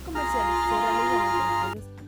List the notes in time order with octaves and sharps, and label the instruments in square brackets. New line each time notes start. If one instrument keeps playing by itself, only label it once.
[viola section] F4 [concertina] G#4 A#5 F6